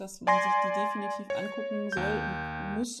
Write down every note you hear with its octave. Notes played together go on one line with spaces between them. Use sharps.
D5 G#5 C6 A#6
C#5
D#2 G6